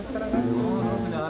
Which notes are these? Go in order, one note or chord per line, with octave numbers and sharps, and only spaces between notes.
C4
B2
A3
A#2